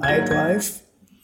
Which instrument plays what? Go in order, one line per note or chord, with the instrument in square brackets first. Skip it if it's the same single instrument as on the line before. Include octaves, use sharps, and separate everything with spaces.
[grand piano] G#6
[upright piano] G#2 F#3 A#3 [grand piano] A#6
[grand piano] G#6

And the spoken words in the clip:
iDrive,